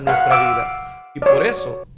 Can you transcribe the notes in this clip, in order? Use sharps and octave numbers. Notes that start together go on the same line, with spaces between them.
F5 F#5
F5 D6 E6
C#5 D5